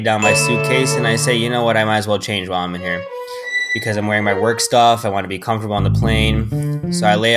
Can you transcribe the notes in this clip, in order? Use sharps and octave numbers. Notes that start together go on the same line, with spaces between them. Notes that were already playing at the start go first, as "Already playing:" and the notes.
D3 A#3 A4 C#5 E5 B5 E7
C#5
B4
B6
D#4
A#4
G#1
C#2
D3
F3